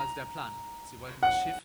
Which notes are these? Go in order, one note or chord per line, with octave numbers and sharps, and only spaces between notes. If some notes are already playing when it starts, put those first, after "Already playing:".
Already playing: A#5
F#5